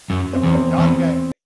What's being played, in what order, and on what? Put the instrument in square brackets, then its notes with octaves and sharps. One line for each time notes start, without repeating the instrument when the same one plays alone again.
[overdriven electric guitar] F#2
[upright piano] C4
[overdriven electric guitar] E2
[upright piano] C4
[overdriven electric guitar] E2